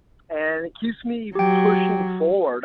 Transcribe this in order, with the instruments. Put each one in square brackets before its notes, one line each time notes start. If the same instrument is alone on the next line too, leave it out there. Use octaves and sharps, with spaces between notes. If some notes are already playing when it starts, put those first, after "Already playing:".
[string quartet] F#3 [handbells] G4 G5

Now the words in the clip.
and it keeps me pushing forward.